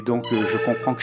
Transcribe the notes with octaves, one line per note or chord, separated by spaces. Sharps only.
B5
G#5
A4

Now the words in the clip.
donc, euh, je comprends que